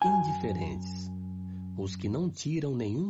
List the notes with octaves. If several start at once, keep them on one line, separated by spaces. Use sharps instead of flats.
F#2 G#5